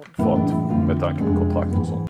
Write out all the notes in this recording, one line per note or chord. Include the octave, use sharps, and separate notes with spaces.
A2 E3 G#3 B3 E4
D4
E4
F2 D3 A3 C4 F4
F2 C3 G#3 B3 D4
G#2 E3 B3